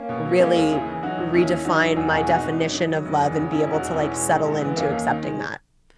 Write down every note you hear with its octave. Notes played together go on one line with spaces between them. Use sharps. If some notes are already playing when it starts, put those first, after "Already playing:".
Already playing: A#3 C#4
B2
F#3
B3
G#3 A#3 C#4
D#2
C#3 E4 G#4
E3
F#3 D#4 F#4
E1
D#2 C#4 E4
D#3
F#3 D#4 F#4
E1
E2 G#4
B2 E4 G#4
G#1 D#4 F#4
G#1
F#2
C#3
F#3
F#1
E2
C#3
E1 C#4 E4
E1
D#4 F#4
E2
C#4 E4
B2
G#3
A#1
G#2
E3 B3
D#2 A#3 C#4
D#2
D#3
G#3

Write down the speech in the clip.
really redefine my definition of love and be able to like settle into accepting that.